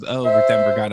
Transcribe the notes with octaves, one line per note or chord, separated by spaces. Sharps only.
C5 E5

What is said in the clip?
with O over Denver got